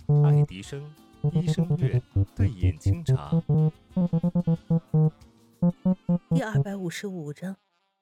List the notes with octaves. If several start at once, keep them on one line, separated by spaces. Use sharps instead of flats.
D3
D3
D#3
D#3
E3
D3
C3
B2
G2
G2
F#2
G2
C3
E3
D3
D#3
F#3
F3
E3
F3
F3
E3
E3
D#3
F3
F#3
F3
E3
C#3